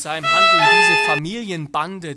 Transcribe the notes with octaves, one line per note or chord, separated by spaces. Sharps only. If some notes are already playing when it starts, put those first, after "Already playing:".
E5
G#4 A5